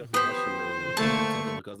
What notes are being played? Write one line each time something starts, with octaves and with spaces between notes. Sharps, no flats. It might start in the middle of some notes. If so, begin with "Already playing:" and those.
B3 G4 C5
D3 A3 A#3 A5 C#6